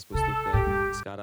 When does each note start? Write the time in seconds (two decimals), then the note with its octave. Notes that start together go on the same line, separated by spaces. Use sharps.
0.14 C3 A4
0.53 A2 G4
0.67 G2